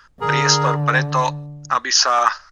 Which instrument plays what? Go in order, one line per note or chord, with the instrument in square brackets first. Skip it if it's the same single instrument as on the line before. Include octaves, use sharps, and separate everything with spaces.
[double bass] D3 [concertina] G#4 A#4